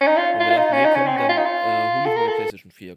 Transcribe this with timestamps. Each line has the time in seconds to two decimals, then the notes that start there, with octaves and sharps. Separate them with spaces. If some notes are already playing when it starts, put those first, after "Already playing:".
0.01 C#4
0.07 D#4
0.17 F4
0.40 F4
0.51 F4
0.57 D#4
0.73 C#4
0.85 D#4
0.95 C#4
1.06 C4
1.17 C#4
1.29 F4
1.38 D#4
1.45 F4
2.06 A4
2.16 A#4
2.28 A4